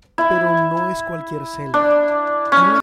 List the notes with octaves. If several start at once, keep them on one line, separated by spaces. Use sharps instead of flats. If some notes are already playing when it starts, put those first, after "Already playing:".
E4
D4
C#4